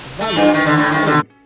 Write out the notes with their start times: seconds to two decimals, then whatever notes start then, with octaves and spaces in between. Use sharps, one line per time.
0.21 A3
0.36 G2
0.54 D#3
0.66 D3
0.77 A2
0.92 D#3
1.06 D3